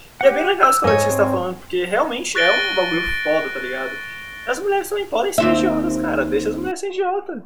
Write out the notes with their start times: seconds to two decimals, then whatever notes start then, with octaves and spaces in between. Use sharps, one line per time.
0.21 G4 F#5
0.63 E6
0.84 G#2 C#5 D#5 G#5
1.10 C4
2.35 C#6 F#6 A6 A#6 D7 G7
5.38 D#2 C4 E5